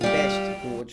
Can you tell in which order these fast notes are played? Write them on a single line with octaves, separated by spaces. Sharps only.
F4 G3 G4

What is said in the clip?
teste com outros